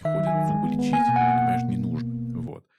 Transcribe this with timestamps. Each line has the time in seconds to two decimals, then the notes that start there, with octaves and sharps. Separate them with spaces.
0.05 D#3 E5
0.20 F#3
0.27 G#5
0.35 D#3
0.49 G#3
0.64 B3
0.79 B3
0.93 A#3 G#5
1.09 B2
1.16 F#5
1.23 A#3